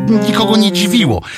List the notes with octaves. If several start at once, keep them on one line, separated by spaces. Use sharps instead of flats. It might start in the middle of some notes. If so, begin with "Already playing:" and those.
Already playing: C3
G#3
G3
F3
E3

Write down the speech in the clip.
nikogo nie dziwiło.